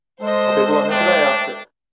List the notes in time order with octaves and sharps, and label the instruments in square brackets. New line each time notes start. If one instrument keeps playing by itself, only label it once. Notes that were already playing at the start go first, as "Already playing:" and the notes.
[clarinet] G#3 [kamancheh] A4 D#5 [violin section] C5
[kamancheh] A3 G5 [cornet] D4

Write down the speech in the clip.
o regulamento da época.